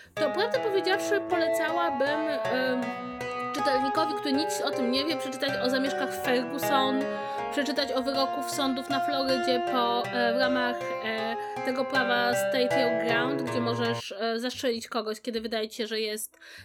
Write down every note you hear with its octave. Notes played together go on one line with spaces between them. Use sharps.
G#3
E3
A2
A3
C#4
A3
F#3
B3
B3
G#4
G#4
G3
C4
C4
G3
F#4
E3
G#3
C#4
A#3
A#3
F4
F4
F4
F4
G3
G3
F4
C4
G#4
C4
G3
G3
E3
C#3
A#2
A#2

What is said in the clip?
to prawdę powiedziawszy polecałabym... Yy, czytelnikowi, który nic o tym nie wie, przeczytać o zamieszkach Ferguson, przeczytać o wyroków sądów na Florydzie po, e, w ramach e, tego prawa State Your Ground, gdzie możesz e, zastrzelić kogoś, kiedy wydaje ci się, że jest